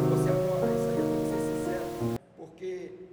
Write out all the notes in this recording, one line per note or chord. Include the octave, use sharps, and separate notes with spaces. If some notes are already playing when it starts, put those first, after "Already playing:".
Already playing: C3 D#3 F#3
C#5
A#3
D#4
A#4
F4
A#2